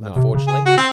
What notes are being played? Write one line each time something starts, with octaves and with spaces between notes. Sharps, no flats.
C3
C#3
G#4
F#4
C4